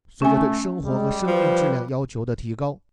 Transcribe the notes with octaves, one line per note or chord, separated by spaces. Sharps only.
A3 C#4 G#5
G3 G#3
F3 B4